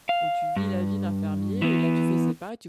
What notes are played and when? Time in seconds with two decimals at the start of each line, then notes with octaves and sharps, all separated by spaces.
0.09 F5
0.56 G2
1.62 E3 B3